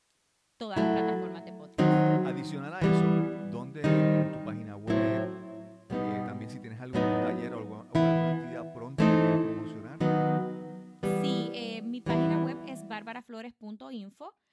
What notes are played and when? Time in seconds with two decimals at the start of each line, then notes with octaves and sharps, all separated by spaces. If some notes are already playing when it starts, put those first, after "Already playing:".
0.77 F#3 A3 E4
1.78 D#3 F#3 C4 D#4
2.82 E3 G3 B3
3.84 D#3 G3 C4 D#4
4.87 A2 F#3 C4 E4
5.90 B2 G3 B3 D#4
6.93 A2 F#3 B3 D#4
7.95 E3 B3 E4
8.98 E3 A3 C4 D#4
10.00 D#3 F#3 B3 D#4
11.03 E3 G3 B3
12.06 E3 G3 B3 E4